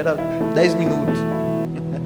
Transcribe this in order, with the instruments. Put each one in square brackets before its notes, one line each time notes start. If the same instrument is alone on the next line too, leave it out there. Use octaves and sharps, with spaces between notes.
[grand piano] E4
A3
E4
A3
A3
E4